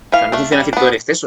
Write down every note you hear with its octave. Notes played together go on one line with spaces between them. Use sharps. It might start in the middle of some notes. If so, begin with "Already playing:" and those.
E3 F5
A3 D4
G3
B3 D4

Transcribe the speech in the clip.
O sea, no funciona decir todo en exceso.